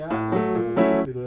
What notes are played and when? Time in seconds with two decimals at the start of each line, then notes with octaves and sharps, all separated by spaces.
0.10 A2
0.32 F#3 A3
0.55 A#2
0.76 F#3 A3 C#4 E4